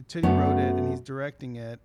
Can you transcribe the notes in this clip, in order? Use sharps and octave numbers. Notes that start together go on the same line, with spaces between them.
F#2 A3 B3 F#4 C#5